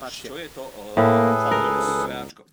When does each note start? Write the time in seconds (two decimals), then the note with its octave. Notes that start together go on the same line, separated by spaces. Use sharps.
0.97 A2 A#3 G#4 A4 B4
1.51 C#2 A#4